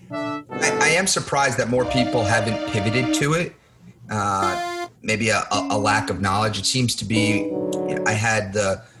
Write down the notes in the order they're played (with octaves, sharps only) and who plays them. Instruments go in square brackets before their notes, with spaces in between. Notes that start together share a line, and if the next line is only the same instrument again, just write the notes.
[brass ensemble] D3 D4 E5
G1 C2 B2 A4
[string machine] D#4 D5 F5
[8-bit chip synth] F4
[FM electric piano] C#4
[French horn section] A#2 G3 G#3 [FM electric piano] D4 D#4 B4
[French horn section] G#2 D3 F#3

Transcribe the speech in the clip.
I, I am surprised that more people haven't pivoted to it. Uh, maybe a, a, lack of knowledge. It seems to be. I had the